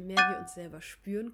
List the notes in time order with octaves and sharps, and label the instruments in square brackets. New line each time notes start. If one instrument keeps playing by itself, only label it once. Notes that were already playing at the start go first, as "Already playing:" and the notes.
[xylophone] F#5 D6 F#6 G6 A6 D#7